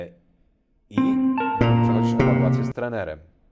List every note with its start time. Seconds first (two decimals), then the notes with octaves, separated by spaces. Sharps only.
0.98 C4
1.38 A#4 A5
1.61 A#2 A#3 A#5
2.19 C3